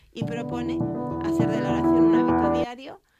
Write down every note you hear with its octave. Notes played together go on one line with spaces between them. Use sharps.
D3
B3
E2
E4
D3
B3
E2
E4
D3
B3
E2
E4
E3
B3
E2
D4